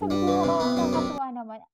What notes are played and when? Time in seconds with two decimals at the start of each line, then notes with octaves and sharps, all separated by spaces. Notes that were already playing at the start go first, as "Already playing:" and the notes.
Already playing: G2
0.10 G3
0.27 E3
0.44 C3
0.60 B3
0.76 F#2 G3
0.93 C3